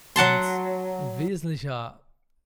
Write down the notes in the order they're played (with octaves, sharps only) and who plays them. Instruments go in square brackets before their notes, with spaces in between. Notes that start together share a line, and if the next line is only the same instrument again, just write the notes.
[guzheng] F#3 F#5 A5 C6